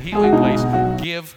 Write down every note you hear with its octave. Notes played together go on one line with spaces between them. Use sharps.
G#3 G#4
F#4
B2 D#4
B2
F#3 F#4